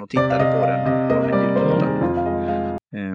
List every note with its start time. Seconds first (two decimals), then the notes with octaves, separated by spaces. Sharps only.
0.16 C3 D5
0.30 F5
0.39 C3 D#5
0.62 C3 F5
0.85 C3 D#5
1.10 A#3 D#5
1.24 D#5
1.32 G3 D5
1.56 A#3 C5
1.70 A#4
1.78 D#3
1.86 G#4
2.01 F2 F4
2.17 F5
2.25 G#3 D#5
2.48 G#3 F5